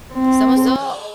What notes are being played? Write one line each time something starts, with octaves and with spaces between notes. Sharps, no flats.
C4